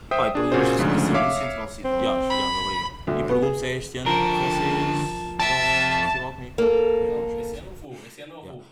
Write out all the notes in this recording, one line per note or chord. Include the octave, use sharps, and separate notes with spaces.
C5 E5 G5 D#6
D4 G#4
A#2 A#3 C#4 F#4 G#4 C5
D2 G#2 C#3 F3 D4
C#5 E5 F5 D6
C4
B5
D2
B3
G#4
D3 F3 A#4 G5 A5
F2 E5 G5 A5
A#3 A4